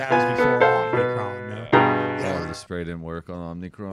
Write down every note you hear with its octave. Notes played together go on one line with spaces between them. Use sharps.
B3 F4 G#5
B3 A4
A4 C5 F5
B2 B4
G2 B2 G#4 B4 G5 A#5